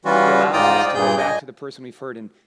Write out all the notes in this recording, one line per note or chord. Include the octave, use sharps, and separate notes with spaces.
E3 G3 C#4 F4 F#4
G#2 F4 D5 G5 A#5 D#6
G2 A#2 G#4 G6
D#5 G#5